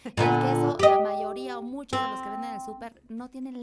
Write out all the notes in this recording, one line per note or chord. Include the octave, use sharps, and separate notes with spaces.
A#2 D3 B3
G4 D#5
C4